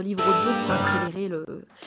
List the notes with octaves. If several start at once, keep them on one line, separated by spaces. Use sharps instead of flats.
C#2 G2 A4 E5
A#3 G4
F#1 G3 F#6
D#6 F6 A6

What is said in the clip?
livres audio pour accélérer le...